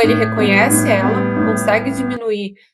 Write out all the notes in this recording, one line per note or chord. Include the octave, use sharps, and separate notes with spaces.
A2
G3 B3
A2
G3 B3
A2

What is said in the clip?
ele reconhece ela, consegue diminuir